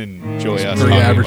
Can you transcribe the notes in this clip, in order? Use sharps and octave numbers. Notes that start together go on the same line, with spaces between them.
A2 D#3
G2 G#3 C#4 G#4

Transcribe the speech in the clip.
enjoy Some us. three talking average